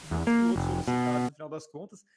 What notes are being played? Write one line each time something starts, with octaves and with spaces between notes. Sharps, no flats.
E2
A#3
F1
B2